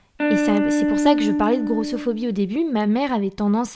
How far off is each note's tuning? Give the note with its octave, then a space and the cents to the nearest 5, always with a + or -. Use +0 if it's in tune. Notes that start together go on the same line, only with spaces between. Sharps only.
D4 +15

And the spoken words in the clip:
et c'est pour ça que je parlais de grossophobie au début, ma mère avait tendance